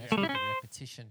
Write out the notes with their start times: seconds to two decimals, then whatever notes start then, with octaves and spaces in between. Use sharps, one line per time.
0.12 A3
0.18 G3
0.23 E4
0.29 C#4
0.35 C5